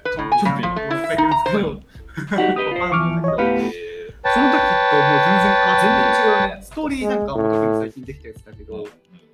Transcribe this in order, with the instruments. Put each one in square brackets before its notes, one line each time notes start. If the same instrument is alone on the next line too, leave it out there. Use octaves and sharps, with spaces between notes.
[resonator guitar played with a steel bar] B4
A2
G#5
C#3
F3
A3
E4
E5
D#4
A#5
C5
[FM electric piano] D#4 F#4 [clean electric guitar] G4 F#5
[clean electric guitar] G4 B4 D#5 [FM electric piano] D#6
[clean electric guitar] F4 C5
[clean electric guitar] E3 F3 [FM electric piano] C#6 D6 F6
[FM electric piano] C#5 D#5
[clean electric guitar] A2 B3 G4 [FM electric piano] B4 F5
[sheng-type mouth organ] B4 C#5 G5 A5
[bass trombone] G#3
A2